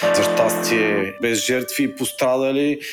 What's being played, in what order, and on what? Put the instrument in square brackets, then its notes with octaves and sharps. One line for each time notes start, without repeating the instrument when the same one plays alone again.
[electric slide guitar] F3 A3 D#4 [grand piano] D5